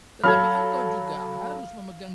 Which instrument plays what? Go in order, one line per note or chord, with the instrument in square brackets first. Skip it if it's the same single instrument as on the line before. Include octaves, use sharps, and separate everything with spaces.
[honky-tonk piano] F#3 A4 [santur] F5 [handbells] B5 [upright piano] F6 G#6